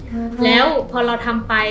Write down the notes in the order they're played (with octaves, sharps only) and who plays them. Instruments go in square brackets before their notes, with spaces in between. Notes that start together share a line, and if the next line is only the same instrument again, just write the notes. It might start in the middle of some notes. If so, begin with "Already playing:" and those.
[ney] A#3
A#3
B3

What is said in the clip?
แล้วพอเราทำไป